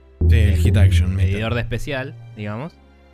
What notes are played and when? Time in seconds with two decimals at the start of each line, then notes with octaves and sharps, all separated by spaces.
0.21 E2
0.65 F#2
0.87 E2
1.09 F#2
1.52 A#2